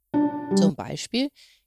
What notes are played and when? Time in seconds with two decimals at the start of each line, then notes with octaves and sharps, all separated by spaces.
0.14 D4
0.51 G3